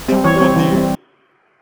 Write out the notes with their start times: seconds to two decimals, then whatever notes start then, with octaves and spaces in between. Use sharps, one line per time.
0.08 G3 C4
0.24 E3 C#5
0.38 G3 C4 C#5
0.56 E3
0.72 G3 C4